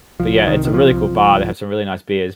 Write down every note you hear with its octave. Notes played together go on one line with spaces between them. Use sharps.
C2 F3
C2
D#3
C3
D#3
C3 F3
C2
C2
C#2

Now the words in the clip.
But yeah, it's a really cool bar. They have some really nice beers.